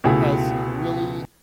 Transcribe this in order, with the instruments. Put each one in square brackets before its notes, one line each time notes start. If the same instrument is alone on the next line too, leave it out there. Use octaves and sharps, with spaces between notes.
[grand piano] C#2 B2 A3 E4 G#4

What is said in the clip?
has some really